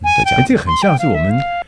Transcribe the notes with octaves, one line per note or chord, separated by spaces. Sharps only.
G#5
G5
C6
G5
F5
E5
F5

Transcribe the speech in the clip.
对，这样。哎，这个很像是我们